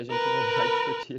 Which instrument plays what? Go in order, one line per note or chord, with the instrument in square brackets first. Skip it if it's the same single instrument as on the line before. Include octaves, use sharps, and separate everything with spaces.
[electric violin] A#4 B4